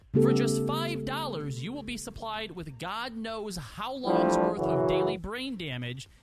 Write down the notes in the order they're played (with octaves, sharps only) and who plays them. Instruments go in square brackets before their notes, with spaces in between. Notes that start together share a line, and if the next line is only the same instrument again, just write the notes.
[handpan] C#3 G3 A3 B3 G4 A4
[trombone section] E3 F3 G3 A3 D4 E4
F#2 C#3 E3 E4 F#4